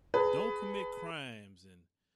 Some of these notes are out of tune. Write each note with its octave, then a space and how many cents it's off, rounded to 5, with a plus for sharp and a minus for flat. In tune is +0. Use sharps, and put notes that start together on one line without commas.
G#4 +10 B4 +20 A#5 -40